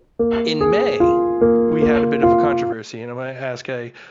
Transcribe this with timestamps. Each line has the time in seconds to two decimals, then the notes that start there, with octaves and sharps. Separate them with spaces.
0.19 A#3
0.61 G#4
1.00 F4
1.41 A#3
1.82 A#3
2.23 F4